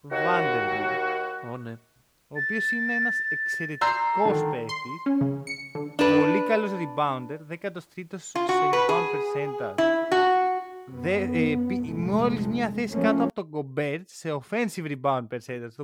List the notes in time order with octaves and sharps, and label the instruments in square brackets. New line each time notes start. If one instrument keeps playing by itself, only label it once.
[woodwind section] D#2 F#4
[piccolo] A6
[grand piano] D5 E6 G6 [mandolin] A#5 C6
[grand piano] D3 D#3
[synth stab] C6
C#4
C#3
C#7
D3
[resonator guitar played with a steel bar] D4 B4
F4
F#4
B4
G#4
E4
F#4
[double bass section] F#2 B3
F1 A#1 G#3 A3
F3 F#3 A3 A#3 C#4